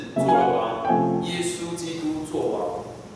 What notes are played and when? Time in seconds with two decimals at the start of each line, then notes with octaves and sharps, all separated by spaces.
0.16 C#3 F#3 A#3 C#4 E5
0.28 G#5
0.35 F5
0.41 F#5
0.85 G5
0.89 C3 F3 A3 C#4 G#5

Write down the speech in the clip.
做了王，耶稣基督做王。